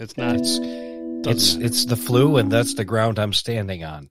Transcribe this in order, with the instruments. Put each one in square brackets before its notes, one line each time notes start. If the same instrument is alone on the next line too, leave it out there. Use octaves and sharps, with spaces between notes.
[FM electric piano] B3 E4 [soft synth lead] D5
[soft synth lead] C#4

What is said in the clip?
It's not. It's doesn't it's matter. it's the flu, and that's the ground I'm standing on.